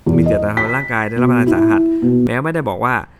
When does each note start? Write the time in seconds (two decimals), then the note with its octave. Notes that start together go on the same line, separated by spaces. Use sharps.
0.06 E2
0.26 D#5
0.57 B6
1.16 B2
1.47 E4
2.02 B2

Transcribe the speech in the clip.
มีเจตนาทำร้ายร่างกายได้รับอันตรายสาหัสแม้ไม่ได้บอกว่า